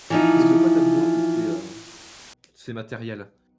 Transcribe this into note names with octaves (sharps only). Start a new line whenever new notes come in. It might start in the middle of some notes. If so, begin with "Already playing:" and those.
E3 F3 D#4